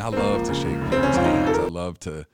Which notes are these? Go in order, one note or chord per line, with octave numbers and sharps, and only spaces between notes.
C4
C#2 A#3
F3
C#3
C#2
F1
C4
C#3
C#4
F2 F4
D#4
F3
A4
A#4